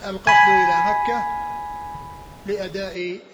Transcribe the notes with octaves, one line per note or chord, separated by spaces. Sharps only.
G#5 B5